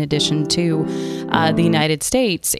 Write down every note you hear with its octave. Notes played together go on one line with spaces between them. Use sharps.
E3 G3 D4
E3 G3 C4 G4
A2 E3 A3 D4